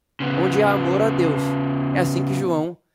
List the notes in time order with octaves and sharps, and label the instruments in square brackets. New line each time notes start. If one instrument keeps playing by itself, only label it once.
[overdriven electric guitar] C#3 B3